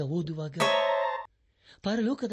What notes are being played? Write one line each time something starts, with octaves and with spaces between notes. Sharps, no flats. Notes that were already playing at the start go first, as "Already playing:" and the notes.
C5 C#5 D#5 E5 A5 A#5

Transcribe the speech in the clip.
ಓದುವಾಗ ಪರಲೋಕದ